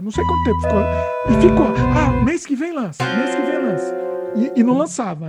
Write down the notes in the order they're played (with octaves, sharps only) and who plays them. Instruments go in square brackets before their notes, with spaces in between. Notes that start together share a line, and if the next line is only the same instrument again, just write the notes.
[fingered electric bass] E2 [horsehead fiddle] B5
[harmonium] B4 [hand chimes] D#5 [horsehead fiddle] E5
[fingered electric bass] G#1 C#2 [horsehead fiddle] G3 A3
[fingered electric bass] E1 A#1 C3 [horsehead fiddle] B3 C5
[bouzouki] F3 F#3 C4 F4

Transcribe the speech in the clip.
não sei quanto tempo ficou. E ficou. Ah, mês que vem lança, mês que vem lança. E, e não hum. lançava.